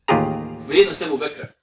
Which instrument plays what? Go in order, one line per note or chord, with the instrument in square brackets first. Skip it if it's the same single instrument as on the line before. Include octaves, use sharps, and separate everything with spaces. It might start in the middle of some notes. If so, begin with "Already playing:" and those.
[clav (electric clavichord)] A1 D#2 F4 G4 G#4 A#5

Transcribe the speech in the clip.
vrijednost Ebu Bekra,